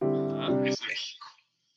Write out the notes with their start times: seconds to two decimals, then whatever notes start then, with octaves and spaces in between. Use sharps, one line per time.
0.01 D3 G3 C4 E4 G4
0.48 C3 G3 D4